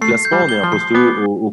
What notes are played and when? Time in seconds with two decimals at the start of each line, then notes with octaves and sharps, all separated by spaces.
0.01 A3 C7
0.25 G6
0.33 G3
0.49 G7
0.63 F3
0.72 C7
0.95 B3 D6